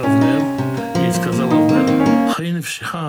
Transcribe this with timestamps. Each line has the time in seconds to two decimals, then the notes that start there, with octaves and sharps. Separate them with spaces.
0.03 C3 C#4
0.21 D#4
0.40 C3
0.58 C3
0.77 A#3
0.95 F3
1.14 F3
1.32 A#3
1.50 D#3 D#4
1.69 A#3
1.75 C4
1.87 D#3
2.00 C#4
2.06 A#3